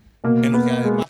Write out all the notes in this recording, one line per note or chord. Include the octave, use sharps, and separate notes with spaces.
B2 A#3
B3
G#3